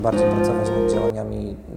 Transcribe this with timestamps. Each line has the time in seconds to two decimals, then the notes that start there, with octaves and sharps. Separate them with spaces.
0.12 G#2 F3 D#4
0.39 F4
0.66 A#4
0.93 A#4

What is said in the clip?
bardziej pracować nad działaniami